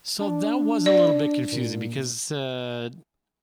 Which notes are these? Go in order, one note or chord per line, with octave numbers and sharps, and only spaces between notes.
D4
D5
A#2